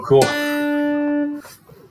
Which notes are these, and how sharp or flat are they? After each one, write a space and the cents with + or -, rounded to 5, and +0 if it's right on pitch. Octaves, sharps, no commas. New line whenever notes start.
D4 -5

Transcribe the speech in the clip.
cool.